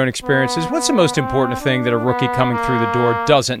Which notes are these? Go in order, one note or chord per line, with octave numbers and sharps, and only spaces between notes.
B3
B3
C4
D4
B3
A#3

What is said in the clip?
own experiences, what's the most important thing that a rookie coming through the door doesn't